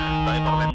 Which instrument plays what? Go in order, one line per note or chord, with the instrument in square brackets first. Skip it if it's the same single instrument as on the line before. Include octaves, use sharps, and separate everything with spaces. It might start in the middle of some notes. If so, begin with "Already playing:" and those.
Already playing: [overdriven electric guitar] D#3 [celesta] G#5
[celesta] G#5
A#5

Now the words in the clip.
També parlem